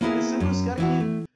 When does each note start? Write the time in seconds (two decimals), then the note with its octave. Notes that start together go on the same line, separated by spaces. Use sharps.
0.01 A#3 B3 E4 F#4 G#4 A#4
0.40 F#2
0.78 E3 E4 F#4
1.00 A3